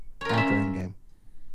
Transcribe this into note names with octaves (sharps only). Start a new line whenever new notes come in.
C#4 F4 A#4 C#5 E5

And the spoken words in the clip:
after Endgame.